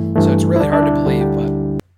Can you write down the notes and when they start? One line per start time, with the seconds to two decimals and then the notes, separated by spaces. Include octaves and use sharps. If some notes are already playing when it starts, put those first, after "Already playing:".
Already playing: G2 E3 A3 E4
0.16 G2 E3 A3
0.56 E4
0.60 D2 D3 G3 D4
0.73 D4
0.82 E4
1.05 D2 D3 G3 G4
1.21 G4